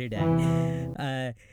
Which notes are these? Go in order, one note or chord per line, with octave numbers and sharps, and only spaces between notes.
E2 C3 E3